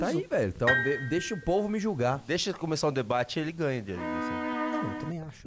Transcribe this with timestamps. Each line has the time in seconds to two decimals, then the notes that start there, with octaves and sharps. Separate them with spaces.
0.67 G6 A#6
3.96 B3 D#4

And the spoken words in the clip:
Tá aí, velho. Então, de- deixa o povo me julgar. Deixa começar um debate e ele ganha de de você. Não, eu também acho.